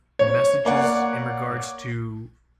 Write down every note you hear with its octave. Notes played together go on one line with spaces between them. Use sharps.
C#5
A#3 D5 F#5